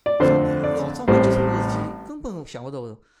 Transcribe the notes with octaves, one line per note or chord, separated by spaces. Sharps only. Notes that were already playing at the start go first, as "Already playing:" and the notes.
D5
F2 D3 A3 C4 C5
D5
A1 A2 G3 C4 C5